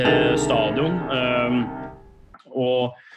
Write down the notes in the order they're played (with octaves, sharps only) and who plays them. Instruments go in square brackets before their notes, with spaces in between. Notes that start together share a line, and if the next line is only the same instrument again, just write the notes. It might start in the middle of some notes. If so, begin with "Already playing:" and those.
[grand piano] C2 D3 D#3 G#4 A6 F7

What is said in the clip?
stadion. Og